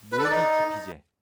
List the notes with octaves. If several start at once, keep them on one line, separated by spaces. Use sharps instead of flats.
B4
A4
D5
D#4